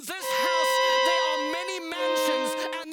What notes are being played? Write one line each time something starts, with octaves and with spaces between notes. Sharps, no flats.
C5 B5
D#4 C5